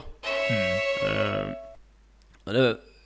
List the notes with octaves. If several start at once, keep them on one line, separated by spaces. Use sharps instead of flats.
C#5 E5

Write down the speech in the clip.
da Mm. Uh, det,